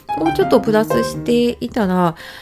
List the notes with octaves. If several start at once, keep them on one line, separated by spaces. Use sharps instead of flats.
G#5
D3
G5
F2 F5
D#3
D#2 C5
D#3